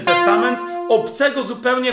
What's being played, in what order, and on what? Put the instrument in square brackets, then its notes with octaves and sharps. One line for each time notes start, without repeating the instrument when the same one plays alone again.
[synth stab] F4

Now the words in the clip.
testament, obcego zupełnie